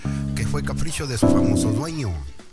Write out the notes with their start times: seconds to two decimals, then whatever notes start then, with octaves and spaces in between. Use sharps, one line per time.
0.05 C#2
1.23 F2 B2 C4 D4 E4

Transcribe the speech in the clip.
que fue capricho de su famoso dueño.